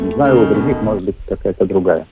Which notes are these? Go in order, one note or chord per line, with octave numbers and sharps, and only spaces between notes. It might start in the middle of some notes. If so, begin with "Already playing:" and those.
Already playing: D#2 A3
C#3
D#3
B2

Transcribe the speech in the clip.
Не знаю, у других может быть какая-то другая.